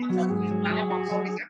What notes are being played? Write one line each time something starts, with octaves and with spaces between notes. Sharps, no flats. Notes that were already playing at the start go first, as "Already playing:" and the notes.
Already playing: B3
F#3 F#4
G#2 G#4
F#3
F#3
F#4
F#3